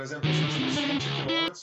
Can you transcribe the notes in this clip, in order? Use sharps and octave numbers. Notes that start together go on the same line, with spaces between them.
D#3 F#4
D3 D#3
C3 E3
C#4 D4
C#2
E4